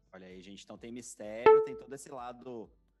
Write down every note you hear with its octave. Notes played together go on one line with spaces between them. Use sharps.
A4